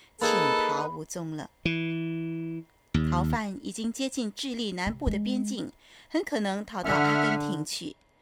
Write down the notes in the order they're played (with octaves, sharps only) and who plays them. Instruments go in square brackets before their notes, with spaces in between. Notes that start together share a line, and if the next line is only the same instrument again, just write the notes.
[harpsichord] A#3 G#4 [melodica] D#4 B4 [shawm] A4 [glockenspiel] B5
[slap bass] E3
D#2
[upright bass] C3
G#3
[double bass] D3 [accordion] E5 F#5 F6